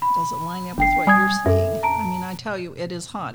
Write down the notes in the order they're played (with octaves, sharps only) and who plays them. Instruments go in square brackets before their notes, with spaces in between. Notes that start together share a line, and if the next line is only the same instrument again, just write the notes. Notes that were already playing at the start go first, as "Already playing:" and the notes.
[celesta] B5
[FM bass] G1 [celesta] D4 G5 C7
[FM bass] G3 [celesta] G#5 D#6 G#6
[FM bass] F#2 [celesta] A4 E5
[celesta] A5 A#5 D7